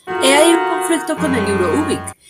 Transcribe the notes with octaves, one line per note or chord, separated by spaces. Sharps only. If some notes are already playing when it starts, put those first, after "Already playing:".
D#3 F4 F#4 A4
F#2 A2 F3 G#3